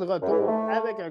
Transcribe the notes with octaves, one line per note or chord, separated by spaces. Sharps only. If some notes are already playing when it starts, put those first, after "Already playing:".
F#2
E3
G#2
A3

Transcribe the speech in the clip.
de retour avec un